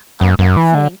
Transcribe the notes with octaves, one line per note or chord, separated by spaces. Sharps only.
F#2
F#2
E3
D3